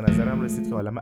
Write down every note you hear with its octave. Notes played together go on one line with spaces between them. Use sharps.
F3 G#3 A3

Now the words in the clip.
نظرم رسید که عالم